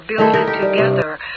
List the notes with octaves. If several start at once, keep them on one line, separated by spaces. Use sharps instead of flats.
D#3 A3 E4 A4
D#4 E4 A#4
G4
G3
G2 C3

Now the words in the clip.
builded together